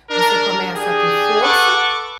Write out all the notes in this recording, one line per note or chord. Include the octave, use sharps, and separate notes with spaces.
D4 A#4
D4 G4 G#4
A4 B4 F#5 C#6 D6